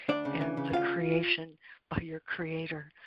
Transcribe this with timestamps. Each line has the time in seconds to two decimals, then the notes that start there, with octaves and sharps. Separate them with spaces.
0.08 D2 D4 D5
0.25 C#3
0.41 E3
0.57 C#3
0.73 D2 F4 F5